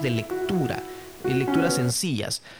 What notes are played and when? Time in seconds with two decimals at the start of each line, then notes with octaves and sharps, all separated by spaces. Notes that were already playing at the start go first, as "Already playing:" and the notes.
Already playing: E4
0.31 F#4
1.24 F#4
1.48 C#4
1.60 B3